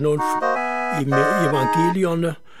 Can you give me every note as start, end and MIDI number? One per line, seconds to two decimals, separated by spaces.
0.18 0.39 63
0.18 0.39 66
0.41 0.55 58
0.41 0.55 66
0.41 0.55 72
0.41 0.55 75
0.55 0.99 59
0.55 0.99 76
0.55 0.99 80
1.12 1.51 72
1.12 1.51 74
1.12 1.51 75
1.12 1.51 78
1.53 1.91 63
1.53 1.91 68
1.53 1.91 82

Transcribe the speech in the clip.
nogle i evangelierne,